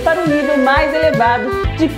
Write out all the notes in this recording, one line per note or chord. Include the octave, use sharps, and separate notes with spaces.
E5
D5
C#5
B4
C#5
B4
G4